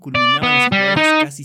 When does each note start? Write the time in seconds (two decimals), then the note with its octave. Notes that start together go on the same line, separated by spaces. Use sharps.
0.15 D5
0.43 B3
0.72 G3
0.97 D#4